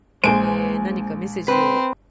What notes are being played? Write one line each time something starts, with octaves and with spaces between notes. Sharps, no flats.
A#1 G#3 C5 G#5 D7
C4 B4